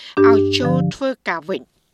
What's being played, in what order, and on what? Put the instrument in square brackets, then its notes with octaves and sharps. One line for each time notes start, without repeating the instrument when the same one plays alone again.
[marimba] G2 D4 G4
D3 F3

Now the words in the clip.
ឲ្យចូលធ្វើការវិញ។